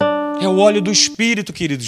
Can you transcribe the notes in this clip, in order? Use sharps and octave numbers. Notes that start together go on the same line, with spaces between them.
D4